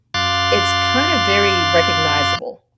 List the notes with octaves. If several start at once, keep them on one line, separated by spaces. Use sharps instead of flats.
F#2 F5 C6 D6 F#6 A6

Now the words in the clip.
it's kind of very recognizable.